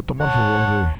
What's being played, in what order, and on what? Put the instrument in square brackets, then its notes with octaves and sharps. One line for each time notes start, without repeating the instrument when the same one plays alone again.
[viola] C#5 A5 [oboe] F#5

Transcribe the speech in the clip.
de tomar, por favor, de